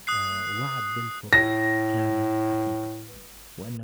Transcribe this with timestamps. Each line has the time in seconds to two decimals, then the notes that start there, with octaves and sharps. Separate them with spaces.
0.07 D#6 F#6 C7
1.33 A2 A#6